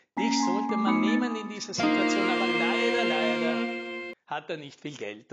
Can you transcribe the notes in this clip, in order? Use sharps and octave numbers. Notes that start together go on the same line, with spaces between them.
A#3 C#4 G#5 A#5 B6 C7
G#5 C6
A3 D6 C7
B3 D#4 G#5 B5 D#6 C#7
A3 A#3 A6
A#3 D#4 F4 C5 F5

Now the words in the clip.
Dich sollte man nehmen in dieser Situation, aber leider, leider hat er nicht viel Geld.